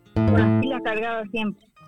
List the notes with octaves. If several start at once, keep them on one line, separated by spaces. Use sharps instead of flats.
A2
G#2
A2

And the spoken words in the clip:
Con las pilas cargadas siempre.